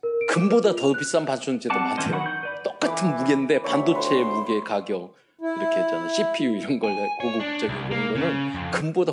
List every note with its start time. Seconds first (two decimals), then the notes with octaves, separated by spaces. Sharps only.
0.03 A#4
0.21 D7
0.33 D6
0.50 B4
0.65 F4
0.77 F7
0.94 F#6
1.70 G3 C4 F#5 A5 D6
1.97 E3 B3 C#4 C5 D#5
2.12 D#3 F#3 F#5 B5 C#6
2.26 G6
2.43 B4 D5 B5
2.84 E3 B4 D6
3.64 D2 C#5 E5
3.95 B4 C5 C6
5.41 E4
6.84 G#5
7.20 C#5
7.40 D4
7.68 C2
7.91 A#3
8.15 C#3
8.54 F2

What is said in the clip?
금보다 더 비싼 반도체도 많대요. 똑같은 무게인데 반도체 무게 가격 이렇게 했잖아. CPU 이런 걸 고급적인 그런 거는 금보다